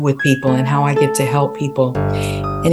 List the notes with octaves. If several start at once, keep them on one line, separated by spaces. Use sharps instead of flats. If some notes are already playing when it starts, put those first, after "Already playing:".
G#6
A3
A4
G1
D#6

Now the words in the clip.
with people and how I get to help people. And